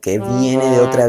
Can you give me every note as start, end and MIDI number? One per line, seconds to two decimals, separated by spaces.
0.18 0.44 55
0.53 0.98 48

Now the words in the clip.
que viene de otra